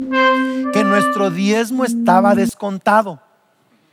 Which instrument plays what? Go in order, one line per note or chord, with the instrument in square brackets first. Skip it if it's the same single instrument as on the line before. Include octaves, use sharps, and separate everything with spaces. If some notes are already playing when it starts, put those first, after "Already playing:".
Already playing: [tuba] C4
[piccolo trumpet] C5
D5
[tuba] A#3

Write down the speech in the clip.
que nuestro diezmo estaba descontado,